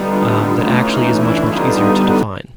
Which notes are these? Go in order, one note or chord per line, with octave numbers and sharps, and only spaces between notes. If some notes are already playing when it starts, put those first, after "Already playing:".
Already playing: D3 G3 B3 D4 D#4 F4
E3 A3 C#4 D#4 F4
D#4
D4 E4
D3 G3 B3 D4 D#4 F4
D#4 F4